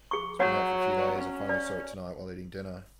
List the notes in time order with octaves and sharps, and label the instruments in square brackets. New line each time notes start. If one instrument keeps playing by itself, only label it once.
[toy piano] G#4 C#6
[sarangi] F#3 [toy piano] C#5 F#5
[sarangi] C#4
[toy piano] D5